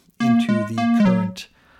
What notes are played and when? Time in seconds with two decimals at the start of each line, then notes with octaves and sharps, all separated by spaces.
0.20 A#3
0.49 G#3
0.78 A#3
1.00 G#3
1.05 F#3